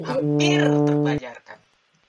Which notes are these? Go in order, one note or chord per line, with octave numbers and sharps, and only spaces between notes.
D3